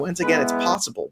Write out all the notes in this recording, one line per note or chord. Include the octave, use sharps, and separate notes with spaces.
G#3 B3 E4 B4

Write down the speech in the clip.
Wentz again. It's possible,